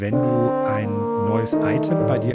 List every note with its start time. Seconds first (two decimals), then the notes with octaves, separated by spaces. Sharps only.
0.12 D3 C4 D4
0.83 A#3
1.52 D#3 A3 D#4
1.87 G3
1.99 A2 A3